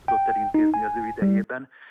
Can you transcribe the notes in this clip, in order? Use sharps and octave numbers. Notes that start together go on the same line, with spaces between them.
G5
D#4
G#5
G3